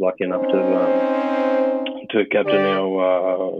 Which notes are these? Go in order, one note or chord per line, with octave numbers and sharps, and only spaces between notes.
C4 C#4 D#4 C5
D3 G4 D5